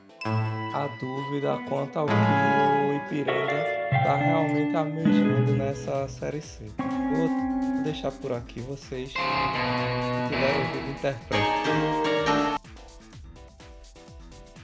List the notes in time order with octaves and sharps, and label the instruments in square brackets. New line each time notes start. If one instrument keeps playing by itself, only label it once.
[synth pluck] A2 E7 [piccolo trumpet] B5
[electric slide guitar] B3
[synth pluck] A2 G#3 [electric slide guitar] F3 A3 [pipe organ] C#5 F5 B5 [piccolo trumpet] G#5
[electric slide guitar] G3
F#4 A4 A#4 D#5 E5
D5 F5
C3 E5 F5 G5
D4
G#3 D4 B4
B2 G#4
[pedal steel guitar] C4 C#4 C#6
[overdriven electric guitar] C#3 C5
B2
A#2 E3
[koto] D#4 G#4 C#5 D5 G5 A5
D#3 A#3 G4 C5
C#5 D5 F5 A#5
A3 D4 F#4 A4 D#5 G5